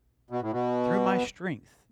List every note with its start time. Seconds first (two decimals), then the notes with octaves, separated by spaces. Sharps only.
0.30 B2
0.41 A2
0.52 B2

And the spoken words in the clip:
Through my strength,